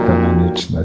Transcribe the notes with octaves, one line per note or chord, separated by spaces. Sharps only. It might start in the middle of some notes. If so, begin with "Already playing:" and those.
Already playing: A#2 F#3 A#3 D#4 G4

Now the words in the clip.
kanoniczne,